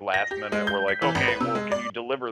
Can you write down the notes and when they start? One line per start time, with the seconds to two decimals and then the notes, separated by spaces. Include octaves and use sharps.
0.14 A#6
0.31 G4
0.52 G#3
0.67 G6
0.88 B6
1.02 E3
1.15 G#1
1.28 B4
1.41 C3
1.55 G#3
1.72 D5